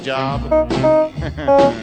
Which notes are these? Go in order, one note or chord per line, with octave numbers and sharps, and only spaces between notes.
D#4
D#4
C#4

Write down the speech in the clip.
job.